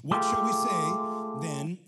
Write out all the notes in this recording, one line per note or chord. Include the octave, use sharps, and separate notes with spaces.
G#3 A3 F4 G4